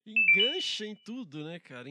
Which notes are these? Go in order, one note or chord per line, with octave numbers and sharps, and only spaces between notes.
E7
D7
F#7